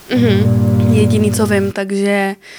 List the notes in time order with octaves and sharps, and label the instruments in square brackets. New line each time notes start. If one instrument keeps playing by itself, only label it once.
[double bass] G2 A#2